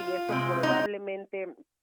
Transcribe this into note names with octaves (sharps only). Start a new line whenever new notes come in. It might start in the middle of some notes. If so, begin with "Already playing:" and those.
Already playing: F4
C3 G#3 C4
D#4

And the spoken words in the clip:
y eso probablemente